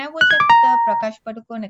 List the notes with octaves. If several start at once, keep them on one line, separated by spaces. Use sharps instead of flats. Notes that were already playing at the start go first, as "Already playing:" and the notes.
F#6
G#6
D6
A#5